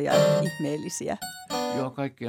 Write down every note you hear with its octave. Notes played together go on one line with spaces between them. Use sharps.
D3 D#3 F#3 G3 C4 D4
A#5
F#5
B3 D4